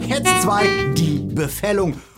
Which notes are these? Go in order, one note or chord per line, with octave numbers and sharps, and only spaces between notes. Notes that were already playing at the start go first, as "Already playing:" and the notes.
Already playing: B1 A#2 G3 A#3 D#4
B1 A2 F3 A#3 D4 F#4
G4
G1 G2 D3 F#3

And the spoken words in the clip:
Cats 2, die Befällung